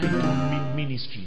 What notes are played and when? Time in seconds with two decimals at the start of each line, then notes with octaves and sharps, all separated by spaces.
0.02 F3
0.13 B2
0.23 F2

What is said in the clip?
into ministry,